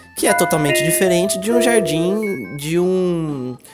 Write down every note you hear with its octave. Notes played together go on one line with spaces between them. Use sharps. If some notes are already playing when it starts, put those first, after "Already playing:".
F5 B5 F#6 C7
F4 D#5 A#6 C7 D#7 F7
E5
F4 A#4 B4 E5
C#7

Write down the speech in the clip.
Que é totalmente diferente de um jardim de um